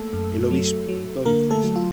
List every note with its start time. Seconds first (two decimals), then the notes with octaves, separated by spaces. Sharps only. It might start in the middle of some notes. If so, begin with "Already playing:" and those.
Already playing: A3 A#3 A4
0.13 F#2
0.51 F#3
0.88 F#3
1.25 D3 A#3 A#4
1.51 A3 A4
1.63 F#3
1.76 F4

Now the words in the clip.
El obispo, entonces,